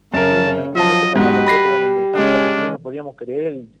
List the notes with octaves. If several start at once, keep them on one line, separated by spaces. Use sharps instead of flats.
F#2 C#3 A#4 A5
F3 F#3 F4 D#5 A5
G#2 B3 F#4 G4 B4 D#5
G3 B5 A#6 C7
C#3 G#3 C#4 D4